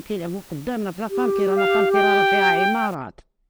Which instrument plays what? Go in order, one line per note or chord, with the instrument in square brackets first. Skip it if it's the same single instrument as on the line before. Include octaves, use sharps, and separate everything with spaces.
[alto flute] G4
[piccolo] F5
G5